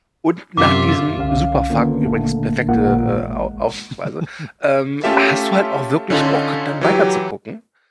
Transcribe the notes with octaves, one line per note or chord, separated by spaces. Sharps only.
F#2 C3 F4 E5 D6
C2 D3 C#4 F5
D3 D#3 A#3 B3 C#4 F4
G1 A#2 D3 A3 A#3
A1 A#2 G#3 A#3 F4 F#5
A1 G#3
A3 C#4 F4 G4 A4 E5
D3 C#4 D#4 F4 A4
E3 F#3 G4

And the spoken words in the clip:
und nach diesem Superfuck, übrigens perfekte äh, Ausweise, ähm, hast du halt auch wirklich Bock, dann weiter zu gucken.